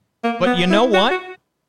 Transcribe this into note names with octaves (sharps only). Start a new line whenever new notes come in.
A#3
B3
E4
F#4
F#4